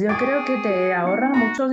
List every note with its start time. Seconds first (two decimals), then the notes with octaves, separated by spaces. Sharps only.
0.09 G#4 G5 C#6 D6 A6 D7
0.69 F#3
1.04 B3 D#4 C#7
1.34 F#4 A#5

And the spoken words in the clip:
yo creo que te ahorra muchos